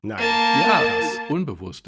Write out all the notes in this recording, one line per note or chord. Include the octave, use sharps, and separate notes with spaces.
A#3 A5